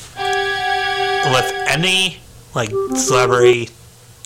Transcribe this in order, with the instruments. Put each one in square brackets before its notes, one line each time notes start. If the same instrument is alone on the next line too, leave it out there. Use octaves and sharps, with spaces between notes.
[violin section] G4 F#5 G#6
[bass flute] G4
C4
G4
F#4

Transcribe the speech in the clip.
with any like celebrity